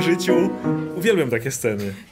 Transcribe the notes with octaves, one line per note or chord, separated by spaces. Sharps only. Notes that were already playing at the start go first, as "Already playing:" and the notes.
Already playing: F#3
B3 D#4
D#3